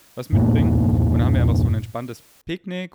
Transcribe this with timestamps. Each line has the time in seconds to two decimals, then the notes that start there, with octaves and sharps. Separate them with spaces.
0.32 E1 G2 A#2 A#3